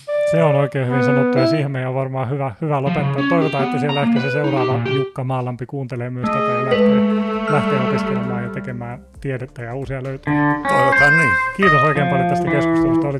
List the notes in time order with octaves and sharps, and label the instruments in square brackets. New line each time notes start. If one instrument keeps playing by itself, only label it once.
[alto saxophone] D5
B3
E4
[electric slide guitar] F3
C#3
C#4
G4
B3
A#5
A#3
B4
D#4
G4
A#2
G4
[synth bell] A3 [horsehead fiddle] G#4 D#5
[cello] G#3 [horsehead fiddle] A3 [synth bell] B4
[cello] G3 [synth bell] F6
[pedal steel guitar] D3
C#4
C5
D#5
F3
E3